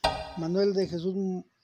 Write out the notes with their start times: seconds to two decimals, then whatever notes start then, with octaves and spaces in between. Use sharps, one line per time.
0.04 D#5 G5 G#5 A#5